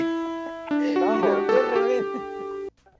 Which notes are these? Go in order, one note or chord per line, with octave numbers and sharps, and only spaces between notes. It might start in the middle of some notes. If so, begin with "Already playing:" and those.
Already playing: E4
D4
F#4
F#4
G4
A4
G4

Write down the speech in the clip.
No, y también recomiendo.